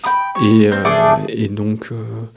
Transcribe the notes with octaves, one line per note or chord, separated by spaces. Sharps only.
G5 B5 D#6
C#5
C4
A3 D4 G#4 D5